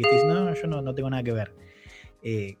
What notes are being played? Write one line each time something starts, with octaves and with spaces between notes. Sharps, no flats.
G#4 F5